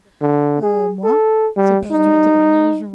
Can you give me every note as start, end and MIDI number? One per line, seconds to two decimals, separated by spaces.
0.21 0.61 50
0.63 0.91 68
1.04 1.48 69
1.56 1.78 55
1.91 2.81 63